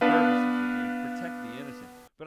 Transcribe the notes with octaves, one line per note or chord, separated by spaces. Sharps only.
B3 D4 B4 F5